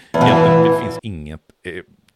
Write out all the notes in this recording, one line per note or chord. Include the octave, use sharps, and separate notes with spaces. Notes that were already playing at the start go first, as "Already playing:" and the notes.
E2
B2
E3